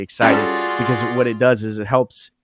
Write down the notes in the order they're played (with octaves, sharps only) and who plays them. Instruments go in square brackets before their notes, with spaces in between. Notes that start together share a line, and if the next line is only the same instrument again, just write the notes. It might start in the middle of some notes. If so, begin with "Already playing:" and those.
[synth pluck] G3 C#4 A4 [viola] F4 [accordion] F#4 G#4 D5